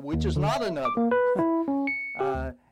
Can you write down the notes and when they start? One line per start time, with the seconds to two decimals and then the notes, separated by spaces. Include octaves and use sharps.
0.13 D#2
0.36 D3
0.48 E5
0.85 D6
0.97 A#3
1.11 B4
1.39 E4
1.68 C#4
1.87 C#7
2.20 G4
2.35 D2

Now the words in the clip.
which is not another. uh,